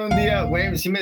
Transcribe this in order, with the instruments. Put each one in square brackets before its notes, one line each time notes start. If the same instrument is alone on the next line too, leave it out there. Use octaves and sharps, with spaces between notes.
[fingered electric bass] A#1 D#2 [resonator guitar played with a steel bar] F5